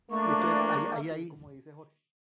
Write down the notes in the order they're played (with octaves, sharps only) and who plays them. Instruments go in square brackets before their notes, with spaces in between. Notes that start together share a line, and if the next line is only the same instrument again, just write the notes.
[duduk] A3 [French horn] A#3 [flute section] D4 [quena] C#6